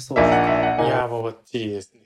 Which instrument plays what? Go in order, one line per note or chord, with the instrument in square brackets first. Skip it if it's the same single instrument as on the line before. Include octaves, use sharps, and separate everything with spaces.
[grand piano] A#1 A#2 A#3 D#4 E5
F#5
E5
F#5
A#2 A#3 D#4 G#5